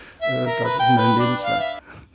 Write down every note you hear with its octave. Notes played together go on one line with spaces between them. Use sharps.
E5
A#4
B4
G5
B4
D4
F5
E5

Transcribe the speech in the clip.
äh, das ist mein Lebenswerk.